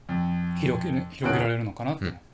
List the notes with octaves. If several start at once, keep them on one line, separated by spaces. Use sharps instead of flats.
F2
E1 E2 C#3 F#6 D7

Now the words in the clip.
広げ広げられるのかなと、うん。